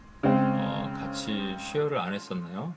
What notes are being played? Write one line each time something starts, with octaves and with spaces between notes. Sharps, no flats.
C#3 G#3 C4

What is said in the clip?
어, 같이 쉐어를 안 했었나요?